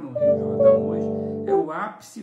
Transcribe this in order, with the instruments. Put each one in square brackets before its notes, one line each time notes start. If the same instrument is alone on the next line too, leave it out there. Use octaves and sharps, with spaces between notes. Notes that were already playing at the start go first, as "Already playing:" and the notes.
[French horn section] G2 D3 A3 D5
C#5
G4